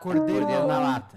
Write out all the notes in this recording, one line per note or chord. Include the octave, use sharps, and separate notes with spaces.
D#4
D4
C4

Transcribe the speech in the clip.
Cordeiro, Cordeiro na, na lata.